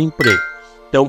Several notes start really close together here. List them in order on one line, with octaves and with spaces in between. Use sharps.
B6 G6 F6 C7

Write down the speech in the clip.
emprego. Então,